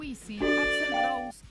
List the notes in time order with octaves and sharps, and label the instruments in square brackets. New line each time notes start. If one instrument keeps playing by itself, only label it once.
[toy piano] D4 F#4 A4 [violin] D5
[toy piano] F5 G5